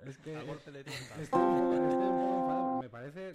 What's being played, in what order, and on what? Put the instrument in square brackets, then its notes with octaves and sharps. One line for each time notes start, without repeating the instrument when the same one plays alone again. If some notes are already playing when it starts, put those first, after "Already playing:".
[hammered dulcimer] F3 C4